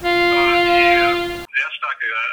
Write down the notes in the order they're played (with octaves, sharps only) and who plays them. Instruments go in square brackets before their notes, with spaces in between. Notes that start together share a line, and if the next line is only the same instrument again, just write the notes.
[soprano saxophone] F4